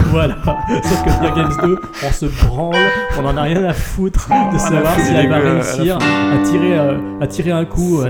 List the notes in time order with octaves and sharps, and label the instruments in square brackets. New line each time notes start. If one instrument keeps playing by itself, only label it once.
[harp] E6
A5
E2
D#6
C7
[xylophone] B4 G5 B5 G6 A#6 D7
[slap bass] G3 [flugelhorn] C5 [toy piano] G#5
[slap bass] G#1 E2 [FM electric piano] C4 G4 A#6
[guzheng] G2 D4 F#4 F5 A5